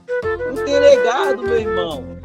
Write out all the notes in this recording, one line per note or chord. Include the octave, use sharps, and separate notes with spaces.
B4
A4
B4
A4
B4
B4
G4
G4
A4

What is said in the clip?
Não tem legado, meu irmão.